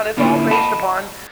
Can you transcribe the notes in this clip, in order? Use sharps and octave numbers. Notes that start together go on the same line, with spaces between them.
A2 D3 A#3 C#4 E4 F4
D#5 F5 G5 A5 B5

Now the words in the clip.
And it's all based upon